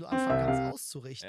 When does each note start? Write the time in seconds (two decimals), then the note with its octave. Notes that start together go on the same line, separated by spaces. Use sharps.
0.12 C4
0.29 C2 E5
0.48 C3 F5